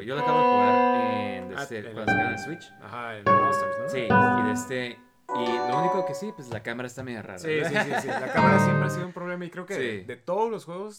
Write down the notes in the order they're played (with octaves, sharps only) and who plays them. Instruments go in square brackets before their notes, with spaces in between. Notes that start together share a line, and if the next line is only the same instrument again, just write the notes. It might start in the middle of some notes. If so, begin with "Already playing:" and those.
[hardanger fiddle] B3 C5
[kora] G5
C#5
B3
[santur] D4 F#4 [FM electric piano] B4
[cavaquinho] D5 [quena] F#5
[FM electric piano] C#5 [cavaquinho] B5
[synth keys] A2 D3 G3 [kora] D#4 C5